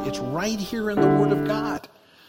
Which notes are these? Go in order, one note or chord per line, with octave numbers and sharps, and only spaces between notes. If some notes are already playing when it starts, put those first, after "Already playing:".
Already playing: G3 D4 G4
D3 G3 E4